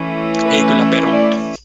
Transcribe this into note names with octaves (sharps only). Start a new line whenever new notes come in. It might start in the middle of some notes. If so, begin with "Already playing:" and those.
Already playing: E3 A3 C#4 E4
B4
D5